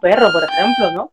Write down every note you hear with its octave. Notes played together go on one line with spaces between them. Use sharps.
F6
G5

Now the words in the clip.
perro, por ejemplo, ¿no?